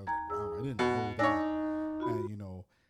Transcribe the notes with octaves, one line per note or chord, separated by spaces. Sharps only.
D#2 A#5 G#6
G#4 E6
E2 B2 F#5
D4 D#4 C#5 G#5 E6 A#6
F4 F#4 B5